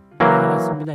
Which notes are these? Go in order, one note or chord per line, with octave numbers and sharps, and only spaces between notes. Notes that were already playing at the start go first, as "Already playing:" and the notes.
E3 F#3 A#3